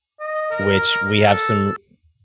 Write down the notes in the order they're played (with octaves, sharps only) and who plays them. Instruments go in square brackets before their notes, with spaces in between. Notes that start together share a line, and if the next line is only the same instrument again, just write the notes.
[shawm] D#5
A#4
A4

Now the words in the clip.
which we have some